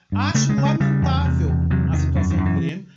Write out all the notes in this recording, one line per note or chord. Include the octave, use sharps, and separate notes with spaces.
G2
C#3 A3
G#3
C#3
G#3
C#3 G3
E2
C3
E2
C3 F#3
E2 D#3
F#2 D3
D#3
F#2
E3